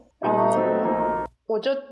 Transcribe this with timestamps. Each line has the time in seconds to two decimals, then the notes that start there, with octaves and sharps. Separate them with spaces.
0.23 A#2 G3 B3 D#4
0.54 F#3 A3 C4 D#4
0.84 F3 A#3 D#4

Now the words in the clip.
然后我就。